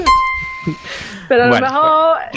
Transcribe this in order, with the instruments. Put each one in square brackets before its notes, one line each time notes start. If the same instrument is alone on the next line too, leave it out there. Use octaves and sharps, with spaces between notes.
[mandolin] C6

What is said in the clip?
Pero a lo Bueno, mejor